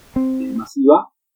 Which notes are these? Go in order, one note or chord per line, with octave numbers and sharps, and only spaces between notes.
C4